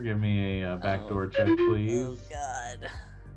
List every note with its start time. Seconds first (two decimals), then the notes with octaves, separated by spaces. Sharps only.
1.35 C#5
1.46 E4
1.57 F4